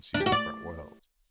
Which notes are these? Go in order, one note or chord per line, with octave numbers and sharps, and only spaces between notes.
D4
G4
F#4
D5